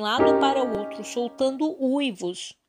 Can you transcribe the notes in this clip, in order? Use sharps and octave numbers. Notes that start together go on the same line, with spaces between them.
C#4 D#4 G4 A#4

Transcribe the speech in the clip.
lado para o outro, soltando uivos,